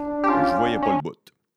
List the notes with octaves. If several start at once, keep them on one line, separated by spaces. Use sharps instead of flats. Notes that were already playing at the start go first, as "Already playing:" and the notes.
Already playing: D4
G4
C#4 F4
D4
C#4